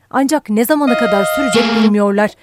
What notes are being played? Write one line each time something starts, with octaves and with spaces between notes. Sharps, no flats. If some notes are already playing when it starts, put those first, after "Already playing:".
D#5 F5
A3 A#3 G#4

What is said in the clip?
Ancak ne zamana kadar sürecek bilmiyorlar.